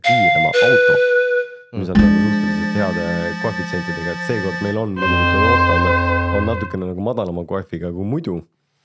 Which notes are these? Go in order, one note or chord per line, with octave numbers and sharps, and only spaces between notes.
F5
B4
F3 G#3 D4 A6
F2 C5